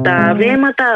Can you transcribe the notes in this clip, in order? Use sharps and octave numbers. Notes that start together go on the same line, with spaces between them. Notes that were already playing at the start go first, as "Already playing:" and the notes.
Already playing: C3
G#3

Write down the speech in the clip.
τα βλέμματα,